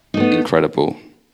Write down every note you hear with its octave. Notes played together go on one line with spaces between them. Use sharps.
A3 B3 D#4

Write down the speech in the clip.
incredible.